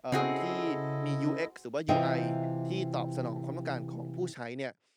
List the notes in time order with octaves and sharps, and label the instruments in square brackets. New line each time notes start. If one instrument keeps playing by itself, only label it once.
[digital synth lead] C#3 [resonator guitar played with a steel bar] C4 F#4 G#4 [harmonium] E4 A4 D#5
[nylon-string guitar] C3 E3 F4 D#5 E5 G5